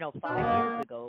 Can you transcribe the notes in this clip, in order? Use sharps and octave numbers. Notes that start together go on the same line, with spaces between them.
D4
B2
B3
A#3